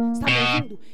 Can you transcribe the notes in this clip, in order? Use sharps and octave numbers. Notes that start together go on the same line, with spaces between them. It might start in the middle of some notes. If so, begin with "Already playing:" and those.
Already playing: A#3
B2